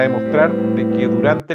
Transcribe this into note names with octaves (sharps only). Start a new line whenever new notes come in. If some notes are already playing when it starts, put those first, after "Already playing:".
Already playing: A2 C4
G3 B3
A2
G3 B3
B2